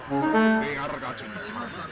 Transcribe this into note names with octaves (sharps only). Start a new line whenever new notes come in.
C#3
D#4
A3